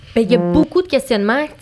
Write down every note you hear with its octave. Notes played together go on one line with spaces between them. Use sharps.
F3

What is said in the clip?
Ben, il y a beaucoup de questionnements